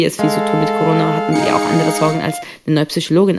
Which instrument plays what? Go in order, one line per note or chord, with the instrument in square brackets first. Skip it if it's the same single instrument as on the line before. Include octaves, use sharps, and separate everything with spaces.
[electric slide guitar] G#3 [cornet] A4 [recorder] F5
[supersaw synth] D#4 C#7 [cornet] G#4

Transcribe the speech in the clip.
jetzt viel zu tun mit Corona, hatten die auch andere Sorgen, als eine neue Psychologin